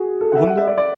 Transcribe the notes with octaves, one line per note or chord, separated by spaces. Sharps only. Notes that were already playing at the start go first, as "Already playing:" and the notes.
Already playing: F#4 G#4
A4
F#5
E5
F#5
E5
D5
D5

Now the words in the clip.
Runde.